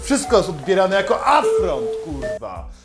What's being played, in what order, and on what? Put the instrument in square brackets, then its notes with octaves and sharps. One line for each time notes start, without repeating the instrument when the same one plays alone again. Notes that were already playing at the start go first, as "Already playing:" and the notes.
Already playing: [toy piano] A#4
F#5
F5
C#5
A4
F5
D#5